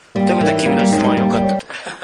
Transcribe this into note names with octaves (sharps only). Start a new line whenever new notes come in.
G3 A#3
E3 D#4 A#4 C#5
G3 A#3
G3
G#3 D#4 A#4 C#5
G3
G3 A#3
G3
C#5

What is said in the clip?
ということは君の質問は良かったと、